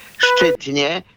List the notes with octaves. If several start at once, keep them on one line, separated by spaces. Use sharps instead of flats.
B4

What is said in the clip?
Szczytnie